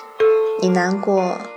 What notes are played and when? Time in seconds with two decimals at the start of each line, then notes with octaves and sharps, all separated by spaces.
0.20 A4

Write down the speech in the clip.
你难过，